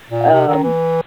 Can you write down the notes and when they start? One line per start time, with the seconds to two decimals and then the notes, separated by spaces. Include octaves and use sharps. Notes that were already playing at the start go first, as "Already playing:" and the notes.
0.09 A#2
0.32 C3
0.48 D#3
0.63 E3